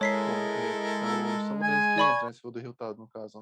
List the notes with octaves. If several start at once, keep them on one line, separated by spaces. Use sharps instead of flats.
G#3 E4 A4 A#4 C#5 B6 C7
G#5
D5 B5 C#6